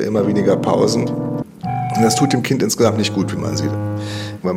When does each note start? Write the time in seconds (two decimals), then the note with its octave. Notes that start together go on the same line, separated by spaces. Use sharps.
0.18 B2 D3 E3 A#3 B3 D4
1.63 B2 D3 F3 F#5 G5
2.79 G#2
3.40 G#2